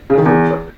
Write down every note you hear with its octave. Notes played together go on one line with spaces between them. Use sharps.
C#3
D#3
E2